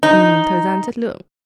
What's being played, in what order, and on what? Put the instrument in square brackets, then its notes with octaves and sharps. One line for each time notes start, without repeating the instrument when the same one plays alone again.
[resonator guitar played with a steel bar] D#4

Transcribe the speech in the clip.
Ừ, thời gian chất lượng.